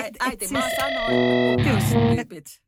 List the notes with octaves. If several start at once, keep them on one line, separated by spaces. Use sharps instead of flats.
E5 F5
B2
C#2 A2
A#3